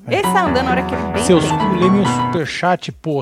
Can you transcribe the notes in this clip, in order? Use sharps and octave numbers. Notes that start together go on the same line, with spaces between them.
F#3 B5
E2
F#3
E2
E2
D#3
A5
A3 B5
B2 C#6
B2 B5
B5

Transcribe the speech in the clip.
É. Ele sai andando na hora que ele bem Seus entende. cu, lê meu superchat, pô.